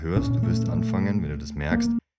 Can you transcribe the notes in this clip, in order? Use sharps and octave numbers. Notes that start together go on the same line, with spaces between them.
A#2 C#4
A3
A3
A#3